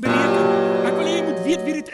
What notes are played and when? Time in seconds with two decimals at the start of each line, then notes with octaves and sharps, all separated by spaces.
0.05 G2 A#2 F#3 D#5